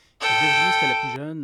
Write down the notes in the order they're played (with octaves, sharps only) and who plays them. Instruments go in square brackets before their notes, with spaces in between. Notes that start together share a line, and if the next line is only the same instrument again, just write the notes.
[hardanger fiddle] A4 G5